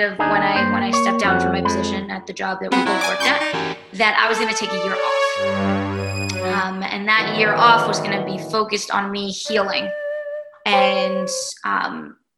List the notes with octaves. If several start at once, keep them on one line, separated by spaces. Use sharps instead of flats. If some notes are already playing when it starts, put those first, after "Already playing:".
D#2 D4 D#4 G#4
G2 A#3 C5
C#5
F2 C#4 F#4
F3 G#3 B5
B3 C4 G#4
F#3 E4
D5 G#5 D6
C#2 C6 C#6 G6
D#4
F#2 E3 G4
A4
D5
C#5
G2
D#7
F#3
A2 D#3 E3 F#3 B3
D5
C5 C#5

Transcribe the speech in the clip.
of when I when I stepped down from my position at the job that we both worked at that I was going to take a year off. Um, and that year off was going to be focused on me healing and um,